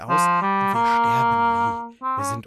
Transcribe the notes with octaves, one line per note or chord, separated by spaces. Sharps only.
F3
G3
A#3
C4
C#4